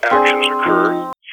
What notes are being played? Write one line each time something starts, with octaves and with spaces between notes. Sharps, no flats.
C4 D4 G#4
F3 D#4